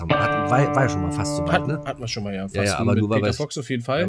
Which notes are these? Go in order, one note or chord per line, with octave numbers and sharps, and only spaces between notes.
D3 D5 F#5 D6 G6